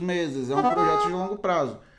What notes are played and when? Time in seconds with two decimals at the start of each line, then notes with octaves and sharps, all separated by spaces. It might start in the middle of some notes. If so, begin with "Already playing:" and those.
0.56 G4
0.63 B3
0.70 E5
0.76 G#4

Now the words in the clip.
meses. É um projeto de longo prazo.